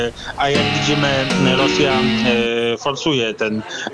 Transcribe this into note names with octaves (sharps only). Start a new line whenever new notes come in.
G#2 D#3 C4
F#3 F#4 A#4
A#2 F#3 D4
A#2 A3 A#3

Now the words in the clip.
a jak widzimy, Rosja forsuje ten,